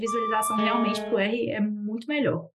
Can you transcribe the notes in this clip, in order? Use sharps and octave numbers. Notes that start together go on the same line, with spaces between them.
D6
G#3 A3